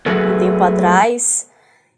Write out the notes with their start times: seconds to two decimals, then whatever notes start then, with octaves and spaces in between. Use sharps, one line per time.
0.06 F#3 A3 F#4 G#4 A4 B4